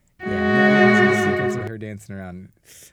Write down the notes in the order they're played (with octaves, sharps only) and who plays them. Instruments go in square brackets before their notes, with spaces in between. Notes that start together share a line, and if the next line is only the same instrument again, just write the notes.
[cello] G#3 F#4